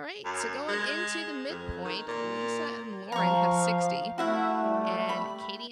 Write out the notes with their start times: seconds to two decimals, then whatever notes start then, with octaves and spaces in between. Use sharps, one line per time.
0.25 F#2
0.68 G#3
1.49 F2
1.84 D#3
2.08 A#2
3.12 F3 F5 A#5 C#6
4.18 A3 E4 F#4 E5 F#5
4.62 G3
5.09 B5